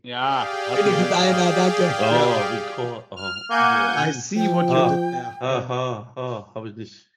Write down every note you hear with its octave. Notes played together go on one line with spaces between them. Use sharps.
G4 G#4 D5 F5 G5
F6
A#3 F#5 G#5 G6
F3 G5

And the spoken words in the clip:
Ja, Wenigstens einer, danke. Oh, wie Chor. Oh, boah. I see what you Ah. did there. Ha, ha, ha, hab ich nicht.